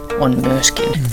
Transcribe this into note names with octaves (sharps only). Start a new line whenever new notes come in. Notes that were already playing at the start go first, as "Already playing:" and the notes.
Already playing: D3
A#3
D3
G3 A#4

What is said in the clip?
on myöskin, mm.